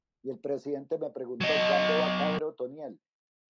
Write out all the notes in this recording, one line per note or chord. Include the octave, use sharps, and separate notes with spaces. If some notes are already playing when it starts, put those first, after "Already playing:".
F#3 D#5